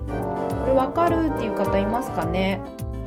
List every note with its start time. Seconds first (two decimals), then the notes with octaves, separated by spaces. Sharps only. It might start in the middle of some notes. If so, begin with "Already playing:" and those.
0.07 F#2 A#2 C#3 F#3 D4
0.96 G#3 C4 E4 G#4 A4
1.28 E3 G3 D#4 A#4 G5
2.02 D3 A3 G4
2.50 C#4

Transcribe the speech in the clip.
これわかるっていう方いますかね？